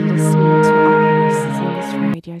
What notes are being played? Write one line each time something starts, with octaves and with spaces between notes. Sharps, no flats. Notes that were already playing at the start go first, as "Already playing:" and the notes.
Already playing: D#3 G#3 D#4
A#4
C#3 G#3 C#4